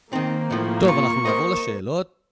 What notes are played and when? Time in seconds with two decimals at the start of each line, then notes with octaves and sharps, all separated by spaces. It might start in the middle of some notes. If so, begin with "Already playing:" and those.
0.13 D#3 A#3 C4 D#4
0.51 A2 F3 A3
0.89 F4 C#6
1.25 A#4 C5 D#5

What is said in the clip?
טוב, אנחנו נעבור לשאלות.